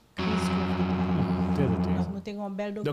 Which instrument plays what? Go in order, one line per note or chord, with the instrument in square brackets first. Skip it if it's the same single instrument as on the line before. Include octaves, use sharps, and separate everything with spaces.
[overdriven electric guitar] F2 F#3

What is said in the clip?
crise Covid là. Hmm, très Donc intéressant. nous avons un bel document.